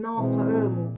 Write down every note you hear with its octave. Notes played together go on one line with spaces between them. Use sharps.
B2 E3 G#3 C4
A#2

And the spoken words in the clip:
Nossa, amo.